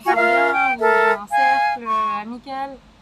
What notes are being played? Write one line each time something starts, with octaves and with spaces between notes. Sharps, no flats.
F4 F#4 G#5 C#6
F4 A#4 E5 F5
G5
A4 A#4 E5
F5 G#5
C#6